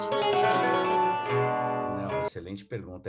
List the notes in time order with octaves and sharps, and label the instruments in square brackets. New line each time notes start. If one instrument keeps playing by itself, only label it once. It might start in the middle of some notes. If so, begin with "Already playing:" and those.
Already playing: [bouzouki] A2 G#3
C#4
G#4
F#4
A2 F#3 A3
C#4
B3
C#4
D4
B2 G#3
C#3 G#3